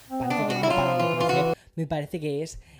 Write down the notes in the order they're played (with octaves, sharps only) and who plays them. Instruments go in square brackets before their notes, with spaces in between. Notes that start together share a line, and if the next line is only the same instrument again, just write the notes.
[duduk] C4
B3
[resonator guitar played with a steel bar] D4
[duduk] G#3
[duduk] G3 [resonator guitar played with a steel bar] F#4
[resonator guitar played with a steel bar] E4
[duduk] F#3 [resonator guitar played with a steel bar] F4
[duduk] F3
[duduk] E3 [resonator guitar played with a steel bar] F4
[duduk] E3
[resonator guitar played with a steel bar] F4
[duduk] E3 [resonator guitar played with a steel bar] F#4